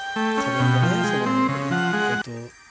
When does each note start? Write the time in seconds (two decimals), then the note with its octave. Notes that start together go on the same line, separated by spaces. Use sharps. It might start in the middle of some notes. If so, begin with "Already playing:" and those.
Already playing: G5
0.16 A3
0.37 C#4
0.60 B2
0.83 F3
1.04 G#3
1.26 C4
1.49 C#3
1.71 F3 F#5
1.93 G#3